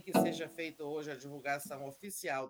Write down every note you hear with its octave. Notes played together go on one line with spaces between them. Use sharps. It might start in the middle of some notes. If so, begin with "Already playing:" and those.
A#2 E3 F#3 C#4 D4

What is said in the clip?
que seja feita hoje a divulgação oficial